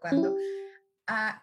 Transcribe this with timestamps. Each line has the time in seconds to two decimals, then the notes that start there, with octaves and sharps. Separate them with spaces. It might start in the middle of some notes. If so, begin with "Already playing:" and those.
0.12 C#4
0.17 E4
0.23 G4